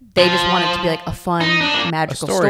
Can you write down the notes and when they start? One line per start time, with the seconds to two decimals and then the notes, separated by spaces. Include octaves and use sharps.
0.18 F3
1.41 D#4
1.61 D4
1.74 A#3